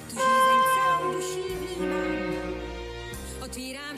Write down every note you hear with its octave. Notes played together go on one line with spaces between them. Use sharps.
C5
F#4
F#3 D#4